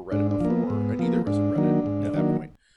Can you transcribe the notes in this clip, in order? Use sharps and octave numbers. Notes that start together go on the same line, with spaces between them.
G#2 D4
D4
F3 A#3
B3
G#2
F3 A#3
G#2 D4
D#3 F#3 A#3
G#2
D#3 F#3 A#3